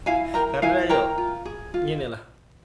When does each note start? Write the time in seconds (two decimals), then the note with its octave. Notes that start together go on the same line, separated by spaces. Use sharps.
0.06 E4 F5 G#5
0.34 A#4 G5 A#5
0.62 E4 F5 G#5
0.89 A#4 G5 A#5
1.18 F4
1.45 G#4
1.74 F4